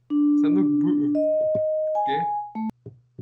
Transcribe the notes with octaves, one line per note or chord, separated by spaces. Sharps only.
D4
D#5
G#5
A3